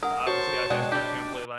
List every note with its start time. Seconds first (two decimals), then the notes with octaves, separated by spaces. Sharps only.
0.03 A#4 F#5 D#6
0.27 F#4 C5 C#5 A5 C#6
0.70 B2 G#3 D4 D5 D#5 F#5 G5
0.92 G3 D4 G4